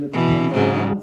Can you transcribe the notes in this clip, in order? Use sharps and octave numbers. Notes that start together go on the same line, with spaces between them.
B2 E3
G#2 C#3 F#3